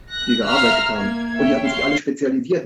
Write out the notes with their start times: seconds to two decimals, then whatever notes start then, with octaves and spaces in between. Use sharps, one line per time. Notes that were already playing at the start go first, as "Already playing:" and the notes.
0.11 F#6 A#6
0.47 E5 F5 A#5 C6 E6 F6
0.90 A#3 G#6
1.36 C#5 E5 G5
1.66 C#5 F5 C6